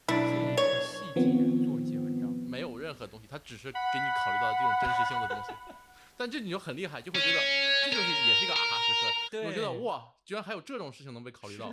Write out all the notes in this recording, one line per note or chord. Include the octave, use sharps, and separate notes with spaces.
B1 D4 E4
C#5
D#3 F3 B3 C4
F#5 B5
C#4
A#4
A#4